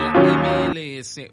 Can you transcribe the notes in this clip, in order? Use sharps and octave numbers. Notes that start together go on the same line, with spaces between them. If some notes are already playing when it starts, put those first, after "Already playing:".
Already playing: D#2
D#3 F#3 C#4 F4